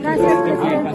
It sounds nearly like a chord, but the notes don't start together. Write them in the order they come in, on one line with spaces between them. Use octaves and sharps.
A4 F4 C#5